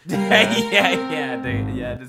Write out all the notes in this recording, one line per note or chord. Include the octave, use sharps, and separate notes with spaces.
G3 A#3 A#4
C4
G#1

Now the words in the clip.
yeah, yeah, yeah. The yeah, the